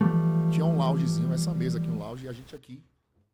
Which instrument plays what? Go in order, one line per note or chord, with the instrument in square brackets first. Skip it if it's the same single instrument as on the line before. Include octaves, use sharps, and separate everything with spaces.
[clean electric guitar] E3 F3 G3 A3